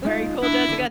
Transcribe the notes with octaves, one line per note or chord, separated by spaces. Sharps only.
G#3 D#4 F4
D4 E4
D3 A4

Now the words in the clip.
Very cool, Jessica.